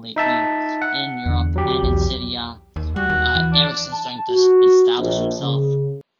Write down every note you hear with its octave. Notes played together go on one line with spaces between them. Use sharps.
D#4 E5 A5
F#5
E2 D3
F#3 G4
B1 E2
D#2
G3 F#4
D#2
E3
D4
A5
F#4
A#1
C#3